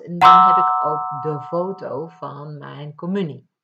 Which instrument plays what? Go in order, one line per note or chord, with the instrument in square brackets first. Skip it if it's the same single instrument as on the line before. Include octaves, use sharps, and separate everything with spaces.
[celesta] F#5 A#5 C6 D6 E6